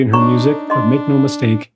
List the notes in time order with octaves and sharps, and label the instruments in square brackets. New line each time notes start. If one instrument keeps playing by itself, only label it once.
[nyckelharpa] D4 D#4 [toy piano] C#5 A#5 C#6
[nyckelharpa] D4 [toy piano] D#5 C6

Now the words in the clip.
in her music, but make no mistake,